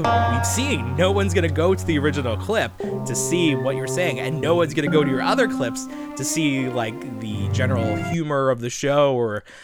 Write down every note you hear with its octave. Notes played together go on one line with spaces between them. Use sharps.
F#2 A#3
C3 G#3 G4
A6
A#2 D7
F3 C4 C#4 F6
D4
D#4
F4 A#4
C4
G2 A#2 D3
F2 C3 E4 F5